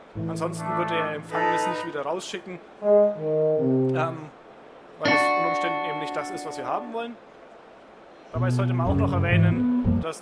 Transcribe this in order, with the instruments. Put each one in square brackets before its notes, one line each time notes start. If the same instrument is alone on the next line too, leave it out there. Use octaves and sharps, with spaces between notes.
[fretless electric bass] A2 E3
[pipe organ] A3 D4
[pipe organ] D#4 [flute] A4 [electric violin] B4 A#5
[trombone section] G#3
D#3
C3
[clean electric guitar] D4 F#4
[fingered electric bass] B2
G1 F#2 A#2 C#3
G#2 E3
B3
F#2 F3 G3 A#3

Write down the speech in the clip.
Ansonsten würde er Empfangenes nicht wieder rausschicken, ähm, weil das unter Umständen eben nicht das ist, was wir haben wollen. Dabei sollte man auch noch erwähnen, dass